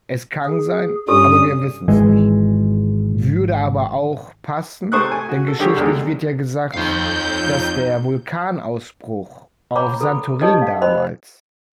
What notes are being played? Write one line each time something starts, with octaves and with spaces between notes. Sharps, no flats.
G#4
G2 G3 C#4 G4 A4 D#6
G#1 E3 G#3
C3 A3 C5 C#6 D#6 F#6
G#5
F#4
A4
D3 G3 G4 G#4 C#5
E2 D3 F#3 G#3
F2 D#4 F5 G6
C#5 A#5 B5 D6
A4 B5
D#4 G4 A4 C#5 D#5
F5
C5 D#5 B5 C6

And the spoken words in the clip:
Es kann sein, aber wir wissen es nicht. Würde aber auch passen, Denn geschichtlich wird ja gesagt, dass der Vulkanausbruch auf Santorin damals